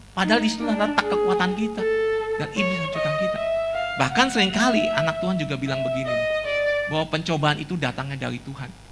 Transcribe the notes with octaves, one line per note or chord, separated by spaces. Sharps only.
D#4
D4
G#4
A4
C#5
D#5
E5
F5
F#5
E5
E5
D#5
D5